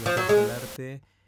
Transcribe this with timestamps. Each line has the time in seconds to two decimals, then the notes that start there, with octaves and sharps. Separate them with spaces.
0.06 F3
0.17 F#3
0.29 G#3